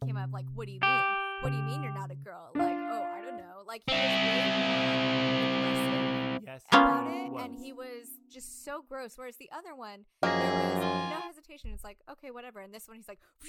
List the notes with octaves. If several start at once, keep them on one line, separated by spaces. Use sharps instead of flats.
C3
G4
C#3
D4 F4
C4 E4
A#3 B3 C#4 F4
F#2 D#3 F3 A#3 G#4 A#6
F4 G#5